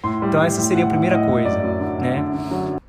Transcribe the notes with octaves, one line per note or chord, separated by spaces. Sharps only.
A2 C6
G3
G3
A2
A2 F#5
A2
A2 D#5
A2
F#2 D5
F#2
D3
D3
D3
D3
F#3